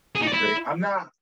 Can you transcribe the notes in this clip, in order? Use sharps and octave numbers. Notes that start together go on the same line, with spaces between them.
G#4
D#4
D5
E4